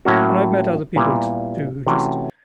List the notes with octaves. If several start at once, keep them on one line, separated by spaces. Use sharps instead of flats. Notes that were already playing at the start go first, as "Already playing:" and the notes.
A2 F#3 A#3 C#4 F#4
A#2 G3 B3 E4
C3 E3 A3 C#4 F#4